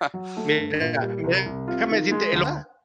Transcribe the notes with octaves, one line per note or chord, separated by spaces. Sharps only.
F#3
A3
G2
A#2 F4
G3
C2
C2
C3 F4
D#3
G#3
D2